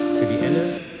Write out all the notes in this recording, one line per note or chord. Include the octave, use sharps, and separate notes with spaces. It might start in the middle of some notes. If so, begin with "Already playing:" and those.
Already playing: D4 F4
D4
F3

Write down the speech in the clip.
für die Elle,